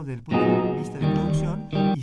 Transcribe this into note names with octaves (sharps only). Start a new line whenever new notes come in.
A#2 F#3 B3 D#4 G#4
D#2 D#3 G3
D#3 G3